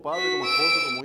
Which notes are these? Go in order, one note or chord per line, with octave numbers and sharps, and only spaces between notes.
F#4 B6
E6 D7